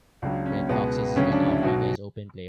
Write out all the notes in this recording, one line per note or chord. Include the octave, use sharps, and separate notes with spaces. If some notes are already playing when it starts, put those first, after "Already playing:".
C#2 C#3 F#3 D4
C#4
C#2 B2 G#3 B3
D2 C#3 F#3 C#4
D4
E4
B1 B2 F#3 F#4